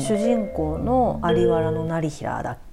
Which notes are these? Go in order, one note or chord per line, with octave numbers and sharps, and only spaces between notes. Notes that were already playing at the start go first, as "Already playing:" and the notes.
E5
D5
C4 C5
D2
D3
A3
A2 A#4
A2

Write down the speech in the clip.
主人公の有原の成平だっ